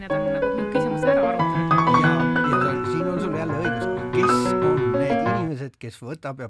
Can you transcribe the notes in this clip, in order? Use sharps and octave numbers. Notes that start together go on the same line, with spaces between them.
D#3 C#5
C#4
C#4 B4
G#3
D#3 B4
D#3
B4
C#4 C#5
A#3
E3 B5
E3
E3 D#6
C#6
B3 B5
C#6
E3 F#6
B3
B3 F#6
E6
F#3 D#6
E6
B2
B2
C#4
G#3
A#2
A#2
A#3 F#6
F#3
B2
B2
D#6
B3 E6
F#3
B2
B2
C#4
A#3
A#2